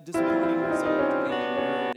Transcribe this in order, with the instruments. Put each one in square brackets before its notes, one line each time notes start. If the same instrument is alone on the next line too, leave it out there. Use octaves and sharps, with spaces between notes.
[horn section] E3 G3 C4 F4 [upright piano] E4
[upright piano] E4
E4
E4
D#4
D#4
C#4
[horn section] G3 B3 D4 F#4
[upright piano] C#4